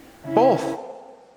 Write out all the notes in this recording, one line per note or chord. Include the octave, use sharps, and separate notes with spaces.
C#3 C#4 E4
C#3